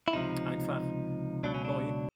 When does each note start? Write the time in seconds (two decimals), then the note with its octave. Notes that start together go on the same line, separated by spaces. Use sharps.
0.08 E4
0.13 C#2 C3 F3 D#4
1.43 C#2 B2 F#3 D4
1.54 C#4
1.65 D4